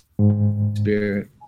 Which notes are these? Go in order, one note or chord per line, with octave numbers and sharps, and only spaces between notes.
G#2